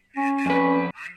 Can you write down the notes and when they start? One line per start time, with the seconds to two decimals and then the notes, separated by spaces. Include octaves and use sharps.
0.17 C#4
0.46 F2 C#4 B4